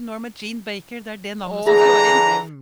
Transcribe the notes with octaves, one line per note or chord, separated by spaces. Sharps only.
D3 E3 G#4 A#5